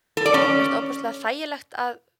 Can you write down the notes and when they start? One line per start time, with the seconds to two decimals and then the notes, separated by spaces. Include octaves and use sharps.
0.17 A4
0.26 D5
0.34 C#4